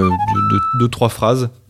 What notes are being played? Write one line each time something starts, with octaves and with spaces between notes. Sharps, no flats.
D6
A5
G#5
A5
E6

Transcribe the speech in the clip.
de, de deux trois phrases